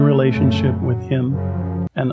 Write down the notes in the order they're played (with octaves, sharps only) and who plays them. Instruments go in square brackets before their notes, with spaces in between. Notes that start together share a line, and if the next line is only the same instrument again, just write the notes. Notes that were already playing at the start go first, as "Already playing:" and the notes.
Already playing: [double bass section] A3
F#2 C#3 A3
F#3
F#2 C#3 F3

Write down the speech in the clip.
relationship with Him and